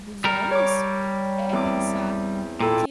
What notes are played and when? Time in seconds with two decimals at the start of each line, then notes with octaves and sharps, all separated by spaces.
0.24 G3 A#4
0.51 C#5 C#6 D6
1.52 E2 C4 D6
2.60 A#2 E4 A4 G5